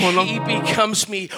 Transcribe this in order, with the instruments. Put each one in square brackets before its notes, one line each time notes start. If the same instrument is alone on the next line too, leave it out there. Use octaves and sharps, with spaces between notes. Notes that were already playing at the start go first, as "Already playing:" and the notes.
[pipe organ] C#3 E3 D#4